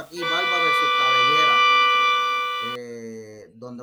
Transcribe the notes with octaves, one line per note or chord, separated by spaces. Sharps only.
B4 D6